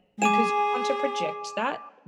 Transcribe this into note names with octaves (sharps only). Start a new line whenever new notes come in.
G#4 G#5 D6 D#7 E7